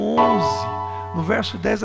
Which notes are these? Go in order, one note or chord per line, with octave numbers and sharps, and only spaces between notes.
G#4 E5 F#5 A5 B5 C#6